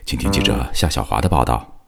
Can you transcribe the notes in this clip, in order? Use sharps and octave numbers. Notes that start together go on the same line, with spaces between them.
G2